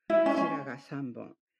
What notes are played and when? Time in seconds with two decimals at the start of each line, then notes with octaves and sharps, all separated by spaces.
0.10 E4
0.26 C#4
0.37 C#4